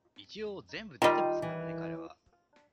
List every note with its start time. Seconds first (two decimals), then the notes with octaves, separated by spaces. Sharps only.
1.02 D#3 G3 F4 D#5
1.42 E3